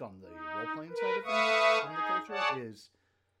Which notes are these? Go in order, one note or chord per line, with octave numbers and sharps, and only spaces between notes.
D#4
A#4 B4
A3 B4 E5 F5 C#6 D#6
D#4 G#4
G#4 C#5 D5 F#5 A5